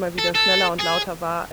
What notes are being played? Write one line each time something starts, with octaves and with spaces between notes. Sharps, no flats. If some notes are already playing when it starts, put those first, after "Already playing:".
A4
A4
G#4